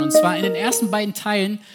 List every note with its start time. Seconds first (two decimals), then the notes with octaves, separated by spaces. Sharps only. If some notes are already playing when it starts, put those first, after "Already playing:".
Already playing: D#4
0.14 D#5
0.43 A#4
0.71 A#4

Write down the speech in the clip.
Und zwar in den ersten beiden Teilen